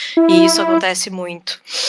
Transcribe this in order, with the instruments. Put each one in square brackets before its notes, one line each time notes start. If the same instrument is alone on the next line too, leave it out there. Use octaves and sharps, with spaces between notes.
[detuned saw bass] E4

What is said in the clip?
e isso acontece muito.